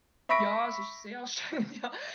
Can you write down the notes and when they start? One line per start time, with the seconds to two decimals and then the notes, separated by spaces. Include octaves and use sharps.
0.29 E5 B5 C#6 A#6 B6 D7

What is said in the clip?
Ja, es ist sehr anstrengend, ja.